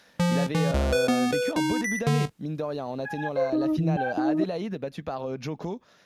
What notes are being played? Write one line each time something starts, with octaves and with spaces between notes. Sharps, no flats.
F3
E3
C#2
B4
B3
B4
D#4
B6
D3
G#5
C5
D#4
E3
G5
D#4